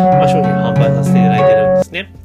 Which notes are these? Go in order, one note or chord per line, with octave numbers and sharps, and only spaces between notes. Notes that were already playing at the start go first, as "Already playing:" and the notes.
Already playing: F#3 C#5
C#3
A3
C#3
F#3
C#3 C#5